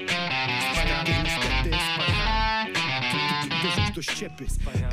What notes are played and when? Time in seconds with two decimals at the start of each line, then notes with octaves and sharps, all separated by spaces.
0.11 F3
0.31 C3
0.49 B2
0.61 C3
0.74 E3
0.86 E3
1.06 E3
1.25 E3
1.37 B2
1.50 C3
1.73 F3
1.81 E3
2.00 F3
2.13 G#3
2.25 A3
2.76 E3
2.88 C3
3.02 B2
3.14 D3
3.52 E3
3.64 F3
3.77 G#3